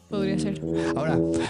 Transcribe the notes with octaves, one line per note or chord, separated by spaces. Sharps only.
D#2
E2
E2